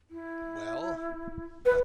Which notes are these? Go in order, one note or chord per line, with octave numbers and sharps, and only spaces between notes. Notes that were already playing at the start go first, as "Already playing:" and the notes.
E4
B4